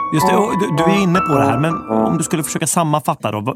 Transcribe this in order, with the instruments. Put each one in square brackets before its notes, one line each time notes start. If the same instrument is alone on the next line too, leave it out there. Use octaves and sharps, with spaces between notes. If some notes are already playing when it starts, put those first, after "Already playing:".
Already playing: [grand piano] C#6
B5
[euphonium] F#3 [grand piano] A5
[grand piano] B5
[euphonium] E3 [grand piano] C#6
[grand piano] D6
E6
[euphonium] C#3 [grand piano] E6
[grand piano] E6
D6
[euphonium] A2